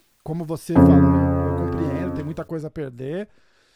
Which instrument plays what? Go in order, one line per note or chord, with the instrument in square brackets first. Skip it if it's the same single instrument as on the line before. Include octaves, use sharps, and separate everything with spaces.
[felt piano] F2 C#3